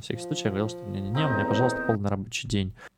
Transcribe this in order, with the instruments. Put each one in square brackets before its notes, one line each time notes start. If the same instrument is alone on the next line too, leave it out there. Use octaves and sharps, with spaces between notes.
[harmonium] F3
[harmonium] E2 A2 A#5 [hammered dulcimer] C4 D#4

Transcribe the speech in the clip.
всякий случай я говорил, что не-не-не, у меня, пожалуйста, полный рабочий день.